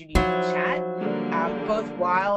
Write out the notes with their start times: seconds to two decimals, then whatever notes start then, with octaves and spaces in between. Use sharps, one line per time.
0.15 F3 F#3 D#4 E4 C5
0.99 D3 G3 A#3